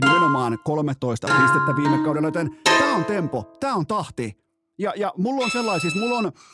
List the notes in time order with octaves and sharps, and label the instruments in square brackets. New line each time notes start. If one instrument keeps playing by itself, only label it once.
[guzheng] F5 C6
C#3 F4
D#4
E4 A4 C5 D#5
[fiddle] E6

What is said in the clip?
nimenomaan 13 pistettä viime kaudella, joten tämä on tempo, tämä on tahti. Ja, ja mulla on sellainen, siis mulla on